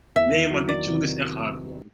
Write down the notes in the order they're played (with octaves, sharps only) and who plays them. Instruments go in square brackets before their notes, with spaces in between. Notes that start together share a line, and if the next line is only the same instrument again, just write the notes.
[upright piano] E2 [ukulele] E5
[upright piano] D#3
F#3
[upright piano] D#3 [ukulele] D5
[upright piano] C3
D#3